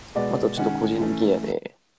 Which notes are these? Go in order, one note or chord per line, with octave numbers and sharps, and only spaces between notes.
B2 G#3 B3 D5
D#3 G#3 C#4 F#5
E3 A3 C#4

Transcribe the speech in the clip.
あとちょっと個人的にはね、